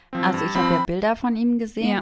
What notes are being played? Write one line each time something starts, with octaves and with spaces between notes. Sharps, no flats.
F3 C4
G2
F3 C4 B5
B5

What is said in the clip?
also ich habe ja Bilder von ihm gesehen Ja.